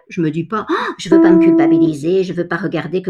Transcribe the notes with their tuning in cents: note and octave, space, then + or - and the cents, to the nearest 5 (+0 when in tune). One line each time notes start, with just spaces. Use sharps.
E4 +0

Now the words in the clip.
Je me dis pas, oh, je veux pas me culpabiliser, je veux pas regarder que